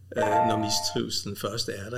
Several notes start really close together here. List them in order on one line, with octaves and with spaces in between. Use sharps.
D#5 A5 F#5 F5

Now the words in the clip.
øh, når mistrivselen først er der.